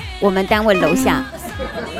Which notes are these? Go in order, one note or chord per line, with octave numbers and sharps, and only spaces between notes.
D#5
C#4
G#4
C4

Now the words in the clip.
我们单位楼下。